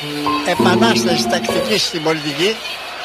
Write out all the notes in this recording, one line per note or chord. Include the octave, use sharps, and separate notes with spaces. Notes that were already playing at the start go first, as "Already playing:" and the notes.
Already playing: D3
C6
A#5
A#2 F#3 A3 B5
A5
F#5
F5
C#5
C5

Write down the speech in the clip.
επανάσταση τακτικής στην πολιτική